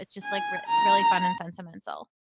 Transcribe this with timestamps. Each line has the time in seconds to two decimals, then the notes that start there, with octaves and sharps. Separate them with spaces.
0.23 G#5
0.67 A#5